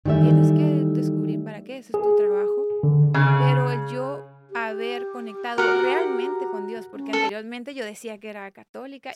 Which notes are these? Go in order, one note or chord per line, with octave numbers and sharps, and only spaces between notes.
D#3 E3 G3 A3 E5
G#4
D3
C#3
G4
F#4 A#4 F#5
C#4
A4